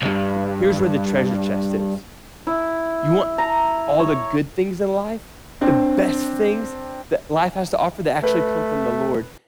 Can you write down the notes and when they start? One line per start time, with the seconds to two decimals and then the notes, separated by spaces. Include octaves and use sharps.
0.02 B1 G2
2.47 E4
3.38 A#5
4.00 C#5
5.61 C4 D4
8.24 A3 B4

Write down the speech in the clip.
here's where the treasure chest is. You want all the good things in life, the best things that life has to offer that actually come from the Lord.